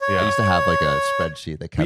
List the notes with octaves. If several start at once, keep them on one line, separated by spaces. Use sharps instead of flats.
C#5